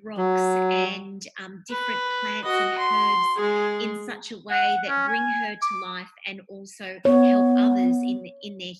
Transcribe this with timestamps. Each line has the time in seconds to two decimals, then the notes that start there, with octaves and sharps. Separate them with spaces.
0.17 F#3
1.71 B4
2.44 F#4 D#5
2.78 C6
3.36 G#3 G#4
4.50 F#5
4.89 C#4
5.08 G#5
5.62 D6
7.05 B3 C#5